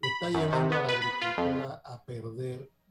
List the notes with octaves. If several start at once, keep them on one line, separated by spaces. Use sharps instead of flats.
B5
F#2
C3
B3
B4
B5
F4
F2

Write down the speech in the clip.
está llevando a la agricultura a perder